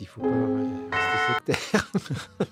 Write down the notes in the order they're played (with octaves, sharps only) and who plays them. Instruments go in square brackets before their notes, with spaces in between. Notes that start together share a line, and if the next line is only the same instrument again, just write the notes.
[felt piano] C4 G#4
[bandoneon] A4 F#5 C6 [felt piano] A#6 E7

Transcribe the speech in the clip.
Il faut pas rester sectaire.